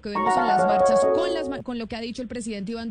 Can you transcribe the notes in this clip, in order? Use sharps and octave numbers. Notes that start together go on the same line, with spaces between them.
D#4 F#4 A#4 C#5 A#5 C#6
F#5 A#5
F5 A5
D#5 F#5
C#5 F5
D#5
C#5
C#5
C#4 F#4 A4 D#5